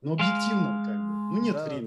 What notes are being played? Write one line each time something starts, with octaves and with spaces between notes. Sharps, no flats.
G#3 F5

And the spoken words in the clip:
Ну, объективно, как бы. Ну, нет да, времени.